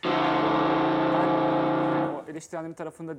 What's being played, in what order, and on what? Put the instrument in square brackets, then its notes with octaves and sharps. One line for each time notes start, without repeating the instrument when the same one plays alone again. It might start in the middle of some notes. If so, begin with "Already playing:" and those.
[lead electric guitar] D3 F3